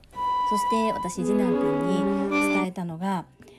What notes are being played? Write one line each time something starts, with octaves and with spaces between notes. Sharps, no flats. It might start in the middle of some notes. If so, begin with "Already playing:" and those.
B5
B3 G#4
C#4
G3
D4 D6